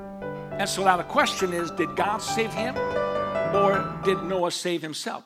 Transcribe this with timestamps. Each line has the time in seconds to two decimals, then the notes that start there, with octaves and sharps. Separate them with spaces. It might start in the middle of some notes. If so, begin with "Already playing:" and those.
Already playing: G3
0.22 D3 B4
0.51 D2 E5
0.81 D2 G5
1.10 G3
1.20 D6
1.39 G2 E6
1.59 E6
1.68 G3
1.78 D6
1.98 A1 B5
2.27 D3 G5
2.57 G2 E5
2.76 B4
2.86 G1 B4
2.96 D5
3.15 G1 D5
3.35 E5
3.44 E3
3.54 D6
3.74 D2 E6
4.03 G3 D6